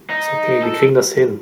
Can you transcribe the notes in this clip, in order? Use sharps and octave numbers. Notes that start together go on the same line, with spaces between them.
D#4
A4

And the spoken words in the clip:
ist okay, wir kriegen das hin.